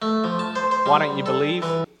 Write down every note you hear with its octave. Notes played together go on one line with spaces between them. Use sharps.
A3
F3
A5
C5
C5
G3
A4
E3